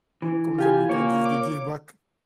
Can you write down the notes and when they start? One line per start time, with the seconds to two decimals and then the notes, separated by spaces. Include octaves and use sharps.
0.22 E3
0.58 F4 G4 G#5
0.89 A#2 A#3 C#5
1.25 D6